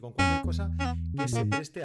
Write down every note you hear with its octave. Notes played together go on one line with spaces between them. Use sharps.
F#2 C#4
E2
E2
C#4
B3
C#3 C#4
B2
A#2 A#3
G#2
C#4